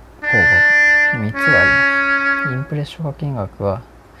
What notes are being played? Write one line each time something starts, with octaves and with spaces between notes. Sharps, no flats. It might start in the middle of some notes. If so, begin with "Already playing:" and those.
D4
C#4